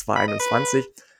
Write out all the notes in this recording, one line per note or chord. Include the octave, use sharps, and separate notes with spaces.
B5
D#5
B4